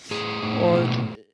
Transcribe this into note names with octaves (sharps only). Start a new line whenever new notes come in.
A2 G#4
A2
B2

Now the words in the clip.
og